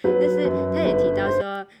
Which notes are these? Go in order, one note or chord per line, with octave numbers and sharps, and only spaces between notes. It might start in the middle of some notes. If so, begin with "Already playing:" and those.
F#3 B4
F#2
G1 B4
C5